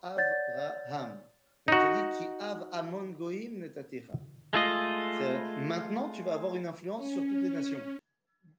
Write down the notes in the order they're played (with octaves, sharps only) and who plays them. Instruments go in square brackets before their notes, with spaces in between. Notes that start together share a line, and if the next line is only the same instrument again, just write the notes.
[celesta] C#5 D5 F#5 G6 A6
[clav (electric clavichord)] D#4 F#4
[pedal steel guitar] G#3 A3 F4 D#5
[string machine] C#4